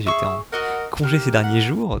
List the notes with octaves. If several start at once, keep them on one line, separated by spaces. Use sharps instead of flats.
G#4 E5 C#6 E6
F#4 A#4 D#5 F#5
A#3 G4
F#5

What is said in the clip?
j'étais en congé ces derniers jours,